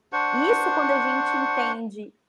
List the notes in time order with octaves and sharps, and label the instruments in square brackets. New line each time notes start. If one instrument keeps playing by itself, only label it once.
[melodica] D4 C5 F#5 C#6